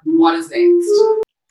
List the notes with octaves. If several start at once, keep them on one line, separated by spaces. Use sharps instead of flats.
D#4
E4
F4
G#4
A4